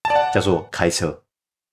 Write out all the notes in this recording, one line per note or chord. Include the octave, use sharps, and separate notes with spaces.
A5
D5
F#5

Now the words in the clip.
叫做开车。